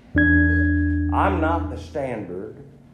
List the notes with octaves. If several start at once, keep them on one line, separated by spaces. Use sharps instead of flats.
E2 D4 G#6